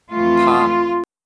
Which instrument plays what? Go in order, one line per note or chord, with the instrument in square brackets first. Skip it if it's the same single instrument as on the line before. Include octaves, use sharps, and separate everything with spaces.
[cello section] F2 E3 A3 F4